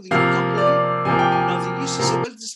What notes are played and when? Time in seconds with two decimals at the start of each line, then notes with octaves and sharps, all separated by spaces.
0.11 C3 F3 A#3 F5
0.58 D5
1.05 C3 F3 A#3 G#5
1.19 G5
1.32 G#5
1.99 C3 F3 A#3 A#5